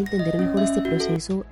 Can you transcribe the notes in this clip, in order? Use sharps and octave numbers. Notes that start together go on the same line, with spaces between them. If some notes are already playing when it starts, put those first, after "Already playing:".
A#6
D#5
C#4
E5
F#4
A4